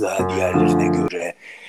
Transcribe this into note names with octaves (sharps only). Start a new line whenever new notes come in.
F#2
D3 F3 A3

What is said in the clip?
daha diğerlerine göre